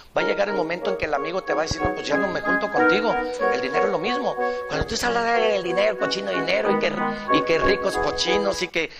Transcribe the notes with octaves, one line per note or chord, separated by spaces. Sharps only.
C#3 G#3 D#4 A#4
C#3 G#3 D#4 A#4
A#3 C#4 G#4 C#5
A#3 C#4 G#4 C#5
F#3 B3 D#4 G#4 C#5
F#3 B3 D#4 G#4 C#5
G#3 C#4 G#4
G#3 C#4 G#4
B3 D#4 A#4
B3 D#4 A#4
B3 F#4 A#4 C#5
B3 F#4 A#4 C#5
B3 F#4 C#5
B3 F#4 C#5
A#2 F#3 C#4 G#4
A#2 F#3 C#4 G#4
B3 F#4 C#5
B3 F#4 C#5
E3 G#3 C#4 F#4
E3 G#3 C#4 F#4
D#3 G#3 B3
D#3 G#3 B3
B2 G#3 C#4 F#4 C#5
B2 G#3 C#4 F#4 C#5
E3 B3 E4 G#4
E3 B3 E4 G#4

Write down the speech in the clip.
va a llegar el momento en que el amigo te va a decir, no, pues ya no me junto contigo. Sí. El dinero es lo mismo. Cuando tú hablas del dinero, cochino dinero, y que, y que ricos cochinos, y que,